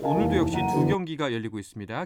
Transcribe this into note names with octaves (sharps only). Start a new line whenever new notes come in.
A#4 D#5 F5 G#5 A5
F1 D#2 E3
F#1 F#5 A#5 D#7
D3 E3 B3